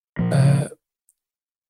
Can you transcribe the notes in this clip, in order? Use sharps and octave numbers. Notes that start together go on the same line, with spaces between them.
A#2 F3 A#3